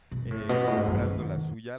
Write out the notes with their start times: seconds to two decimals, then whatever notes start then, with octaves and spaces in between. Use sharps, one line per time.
0.11 B2
0.31 A2
0.49 B2
0.67 A2
0.77 G#2
0.87 F#2
0.96 G#2
1.05 D#3